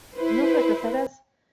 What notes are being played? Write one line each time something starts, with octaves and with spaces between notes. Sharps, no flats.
E4 B4 C5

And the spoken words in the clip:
No fracasarás.